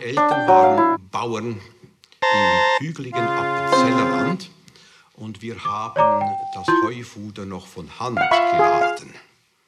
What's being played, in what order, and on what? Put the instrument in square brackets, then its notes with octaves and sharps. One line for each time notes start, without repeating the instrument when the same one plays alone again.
[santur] D4
G5
F#3
F5
E4
[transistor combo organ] C5 A5 A#5
[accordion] C#3 F4 F5
[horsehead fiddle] C4 [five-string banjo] C5
[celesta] D6
C#5 D5 A#5 D6
G5
E4 F4 C6 G6
[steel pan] F5 F#5
[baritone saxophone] F4 [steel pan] E5 B5 C#6
[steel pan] G#4
F5